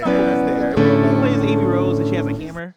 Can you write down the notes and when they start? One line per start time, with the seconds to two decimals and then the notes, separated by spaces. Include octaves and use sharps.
0.05 F#3 B3 C#4 E4 B4 D5
0.77 A2 D3 A3 C#4